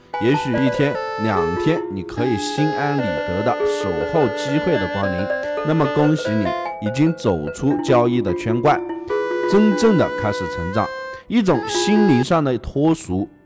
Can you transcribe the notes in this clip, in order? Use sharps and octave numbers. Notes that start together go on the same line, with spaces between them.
B4 G#5
A5
B4 D5
D5
C5
A4 C5
G#4 A4
F4
E4
D4 G#4
G#4 C5
D4 B4
C5
B4
A4
G#4
A4
B4
A4
B4
B4
D5
C4 D5
C5
D5
D4
A4
D4 A4
C5
B4
B4
E4 C5
F4 E5
G#5
C5
B4
B4
B4
D4
E4
F4
F4
F4
E4
E4
G#4 B4
F4
F4
E4
D4
C5
E4 G#4
A4
G#4
F4
F4